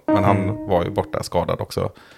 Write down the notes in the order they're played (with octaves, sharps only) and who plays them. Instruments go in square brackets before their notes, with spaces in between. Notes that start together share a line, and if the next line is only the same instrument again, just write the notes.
[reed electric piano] D#4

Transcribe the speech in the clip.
Men han Mm. var ju borta skadad också.